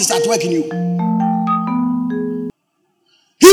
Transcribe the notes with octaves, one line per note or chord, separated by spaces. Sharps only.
A#4
F3
A3
G5
D#6
B3
G#4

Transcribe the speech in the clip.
is at work in you. He